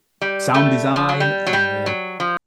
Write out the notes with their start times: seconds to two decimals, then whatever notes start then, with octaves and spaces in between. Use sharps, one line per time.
0.21 G3
0.54 G3 A3
0.96 F3
1.09 F#3
1.20 G3
1.47 F#3
1.53 G3
1.86 F#3
2.20 F3